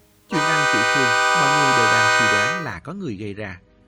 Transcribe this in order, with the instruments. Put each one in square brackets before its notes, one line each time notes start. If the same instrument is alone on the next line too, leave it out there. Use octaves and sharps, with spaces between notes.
[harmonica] D#4 G4 B4